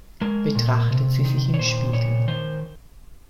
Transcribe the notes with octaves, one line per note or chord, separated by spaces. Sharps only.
G#3 A#4
A#2
C3
D#3
C#5
A#2 C5
A#2 C#5
D#3 C5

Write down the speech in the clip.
betrachtet sie sich im Spiegel.